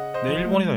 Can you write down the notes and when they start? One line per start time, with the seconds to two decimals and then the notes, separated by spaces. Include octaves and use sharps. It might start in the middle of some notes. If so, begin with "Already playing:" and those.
Already playing: C#3 D#5 F#5
0.14 C5 D#5
0.28 F3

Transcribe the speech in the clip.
근데 일본이나 음.